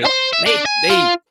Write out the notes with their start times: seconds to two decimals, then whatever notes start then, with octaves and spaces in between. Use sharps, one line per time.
0.05 C5
0.33 E5
0.46 D4
0.65 G#5
0.89 F4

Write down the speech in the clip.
Ja, nej, nej.